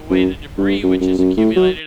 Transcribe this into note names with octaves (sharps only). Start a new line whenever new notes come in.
F#2
G2
F#2
F#2
F#2
A2
F#3